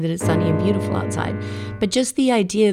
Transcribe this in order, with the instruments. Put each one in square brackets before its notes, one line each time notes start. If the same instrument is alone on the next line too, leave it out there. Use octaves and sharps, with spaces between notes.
[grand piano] G2 A#2 G#3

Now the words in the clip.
that it's sunny and beautiful outside, but just the idea